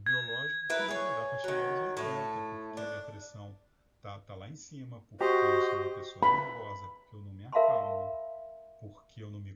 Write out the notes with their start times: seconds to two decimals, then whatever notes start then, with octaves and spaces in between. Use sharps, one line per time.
0.06 G#6
0.70 E4 A#4 B4
0.88 G#4 C#5
1.44 D#3 F#3
1.97 A2 A3
2.77 D4
5.20 F#4 G4 C5 D#5
6.23 B5
7.52 A#4 E5 F5 A5 B5 C6